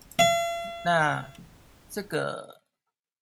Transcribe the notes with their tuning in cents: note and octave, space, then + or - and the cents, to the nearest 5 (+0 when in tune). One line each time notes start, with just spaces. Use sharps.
F5 -45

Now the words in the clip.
那这个，